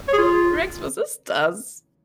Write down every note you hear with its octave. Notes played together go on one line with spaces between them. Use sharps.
C#5
G#4
F4